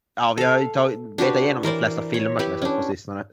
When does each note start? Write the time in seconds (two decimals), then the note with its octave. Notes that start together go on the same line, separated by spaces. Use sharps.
0.38 A4 F5
1.18 D4 F#4 G4 B4
1.63 E3 A#4 C5 D5
2.14 C#5
2.39 E4 G4 B4
2.62 C#4 D4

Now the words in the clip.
ja vi har tagit, betat igenom de flesta filmer som jag sett på sistone.